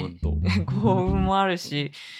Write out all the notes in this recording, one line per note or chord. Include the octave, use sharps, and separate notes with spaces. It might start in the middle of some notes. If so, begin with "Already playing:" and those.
D#2 G#3
F#2
C3 F#3
A#2 C#3 A#3 B3
A#1 D#2 F3 C#4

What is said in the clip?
幸運と。幸運もあるし、